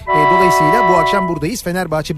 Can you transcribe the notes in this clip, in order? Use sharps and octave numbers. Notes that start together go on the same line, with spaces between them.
F#4 D5 E5 B5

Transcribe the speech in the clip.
E, dolayısıyla bu akşam buradayız. Fenerbahçe